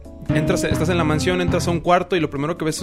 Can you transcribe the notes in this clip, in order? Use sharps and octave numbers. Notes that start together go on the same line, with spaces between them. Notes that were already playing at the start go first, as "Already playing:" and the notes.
C#3 E3 A#3 D#4
F2 B2
C4
F2 C3 D#3